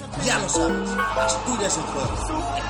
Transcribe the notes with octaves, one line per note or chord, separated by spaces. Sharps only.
C#3
A1 E4 B4 A5
G3 A#4 F#6
C#6 D#6 F#6 G6
C5 E5 A5 F6